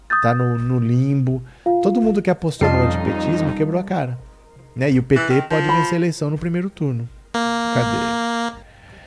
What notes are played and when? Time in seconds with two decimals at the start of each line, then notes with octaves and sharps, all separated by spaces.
0.10 D#6 E6 G6 A6
1.66 F4 F5
2.61 F2 G3 C#4 D#4 F4 D#5 A5 C7
5.16 E3
5.30 D#3
5.50 F3
5.69 B5
7.34 A#3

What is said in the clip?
tá no, no limbo. Todo mundo que apostou no antipetismo quebrou a cara. Né? E o PT pode vencer a eleição no primeiro turno. Cadê?